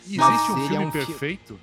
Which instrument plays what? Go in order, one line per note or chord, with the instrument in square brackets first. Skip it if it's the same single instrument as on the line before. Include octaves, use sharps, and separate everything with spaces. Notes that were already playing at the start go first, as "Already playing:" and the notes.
[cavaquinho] D#4 G#5 A#5 D6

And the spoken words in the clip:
Mas Existe um filme é um fi- perfeito?